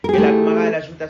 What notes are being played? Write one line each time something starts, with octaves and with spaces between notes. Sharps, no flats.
A3 E4 G4 G#4 A#4